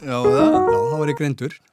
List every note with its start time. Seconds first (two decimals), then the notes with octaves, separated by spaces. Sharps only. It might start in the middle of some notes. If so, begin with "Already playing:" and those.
0.24 G#4
0.39 D#4
0.54 F#4
0.67 A#4